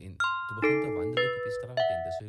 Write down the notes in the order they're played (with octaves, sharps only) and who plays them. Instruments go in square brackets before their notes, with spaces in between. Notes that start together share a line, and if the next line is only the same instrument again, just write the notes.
[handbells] C6 F6
D#4 A4 C7
B4 A6
E5 F#5